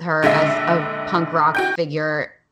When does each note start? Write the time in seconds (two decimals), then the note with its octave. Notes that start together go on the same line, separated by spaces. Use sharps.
0.22 A#1 D3 G#3 E5
1.55 F#4 G5 G6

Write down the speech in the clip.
her as a punk rock figure